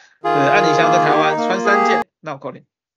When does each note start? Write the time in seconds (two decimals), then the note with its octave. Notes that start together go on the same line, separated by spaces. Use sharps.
0.24 D#3 F4 G#4
0.52 D#3
0.81 A#3
1.09 A#3 G4
1.30 D#4
1.37 A#3
1.51 F4
1.65 G#4
1.73 G4